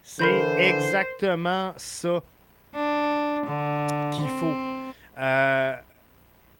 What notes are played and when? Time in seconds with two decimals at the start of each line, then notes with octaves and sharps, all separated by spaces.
0.19 D3 E3 A#4 C5 B5 G6
2.75 D4
3.46 D3
4.21 C4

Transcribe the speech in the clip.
C'est exactement ça qu'il faut. Euh,